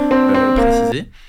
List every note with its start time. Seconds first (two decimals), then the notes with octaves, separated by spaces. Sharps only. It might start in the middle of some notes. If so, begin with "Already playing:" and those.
Already playing: C4 D4
0.11 C4
0.34 C4
0.57 A#3